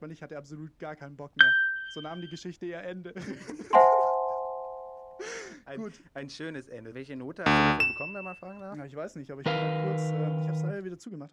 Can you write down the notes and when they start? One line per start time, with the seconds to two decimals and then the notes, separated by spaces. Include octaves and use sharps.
1.41 G6
3.73 C5 E5 F#5 G#5 A5 C6
7.46 D2
7.80 E7
9.46 D#3 A#4 B4 F5